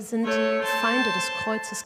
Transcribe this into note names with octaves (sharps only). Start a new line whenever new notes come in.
A3 C#5
C5 A5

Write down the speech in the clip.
sind Feinde des Kreuzes